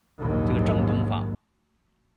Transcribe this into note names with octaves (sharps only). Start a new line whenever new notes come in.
A#1 D#2 G#2 F#3